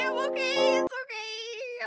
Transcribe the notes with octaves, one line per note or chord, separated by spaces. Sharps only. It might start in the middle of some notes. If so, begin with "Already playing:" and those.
Already playing: F3 G#3 C4
F3 G#3 C4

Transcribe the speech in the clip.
I'm okay. It's okay.